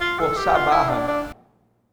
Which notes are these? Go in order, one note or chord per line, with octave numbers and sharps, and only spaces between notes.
F4
A4
G4
F4
E4
D4
D4